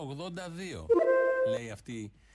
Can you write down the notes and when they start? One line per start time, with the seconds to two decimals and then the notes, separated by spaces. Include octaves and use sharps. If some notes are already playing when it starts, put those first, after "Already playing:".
0.90 A#4
0.95 F4
1.00 E5
1.05 C5